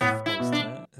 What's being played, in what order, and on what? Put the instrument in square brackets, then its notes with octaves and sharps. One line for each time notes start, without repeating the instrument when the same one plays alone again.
[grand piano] A2 [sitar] B3
[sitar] E4
[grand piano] B2
[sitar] D4